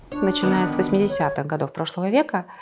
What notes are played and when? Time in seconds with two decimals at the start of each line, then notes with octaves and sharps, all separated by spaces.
0.12 D4 C#5
0.43 D3 D#3 B3
1.09 C#5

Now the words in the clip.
Начиная с 80-х годов прошлого века,